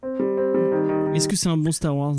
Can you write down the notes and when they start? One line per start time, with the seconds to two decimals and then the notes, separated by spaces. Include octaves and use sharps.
0.03 C4
0.19 G3
0.37 C4
0.54 G3
0.72 D#3
0.89 D#3
1.06 D#3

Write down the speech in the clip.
Est-ce que c'est un bon Star Wars?